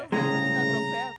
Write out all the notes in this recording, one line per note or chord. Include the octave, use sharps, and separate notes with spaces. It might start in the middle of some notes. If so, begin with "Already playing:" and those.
C2 A2 C#3 G#3 A#5